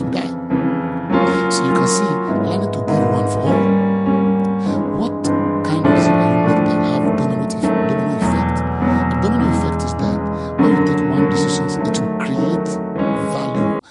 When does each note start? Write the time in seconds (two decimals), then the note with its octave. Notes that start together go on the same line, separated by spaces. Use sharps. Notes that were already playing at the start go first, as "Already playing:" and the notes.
Already playing: F2 C#3 E3
0.50 F2 C#3 E3
1.10 F#3 A#3 C#4 F4
1.69 F#3 A#3 C#4 F4
2.28 G#2 D#3 G#3 B3 E4
2.87 G#2 D#3 G#3 B3 E4
3.47 G3 A#3 C#4
4.06 G3 A#3 C#4
4.65 G2 E3 G#3 C4
5.24 G2 E3 G#3 C4
5.83 A2 F3 A3 D4
6.44 A2 F3 A3 D4
7.02 F#2 D#3 F#3 A3
7.62 F#2 D#3 F#3 A3
8.21 E2 B2 F#3
8.80 E2 B2 F#3
9.39 E2 C#3 E3 G#3
9.99 E2 C#3 E3 G#3
10.58 F#2 D3 F#3 A#3
11.17 F#2 D3 F#3 A#3
11.77 D#3 F#3 A3
12.36 D#3 F#3 A3
12.96 E3 G#3 C#4
13.54 E3 G#3 C#4